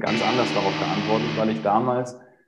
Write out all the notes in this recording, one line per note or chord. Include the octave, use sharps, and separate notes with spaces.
D#2 D4